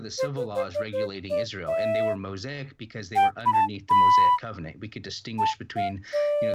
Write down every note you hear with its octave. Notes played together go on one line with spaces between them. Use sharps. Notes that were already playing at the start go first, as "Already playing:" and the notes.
C5
B4
C5
D5
C5
D5
E5
G5
B5
A5
B5
A5
F5
D5